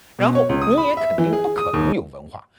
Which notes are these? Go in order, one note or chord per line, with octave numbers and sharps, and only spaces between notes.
B2
C#5
C#2
D#6
B5
E5
E3
G#4
D#6
D#2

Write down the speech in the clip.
然后你也肯定不可能有文化。